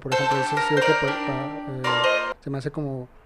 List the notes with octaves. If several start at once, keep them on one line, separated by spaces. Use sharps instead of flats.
A4 C5
D4 G4 A4
A#4
C5
A#4 D5
D4 G4
A#3 D4 F4 A4 A#4 D5
C5 D#5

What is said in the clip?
Por ejemplo, ese, hay que, eh, se me hace como